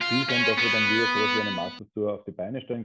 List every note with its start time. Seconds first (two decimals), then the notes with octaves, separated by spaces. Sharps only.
0.01 F4
0.29 C#4
0.58 B3